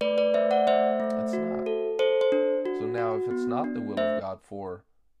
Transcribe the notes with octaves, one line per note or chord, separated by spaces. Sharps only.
A3 B4 D5
B4 D5
A3 C5 E5
D5 F#5
A3 C5 E5
A3
F#4
A4
A4 C5
C5
D4
F#4
F#4
B3
D4
A3 C5 E5